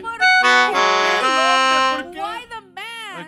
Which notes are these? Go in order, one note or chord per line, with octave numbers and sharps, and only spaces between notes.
F#5
B3 F#4
F#3 G#3
C4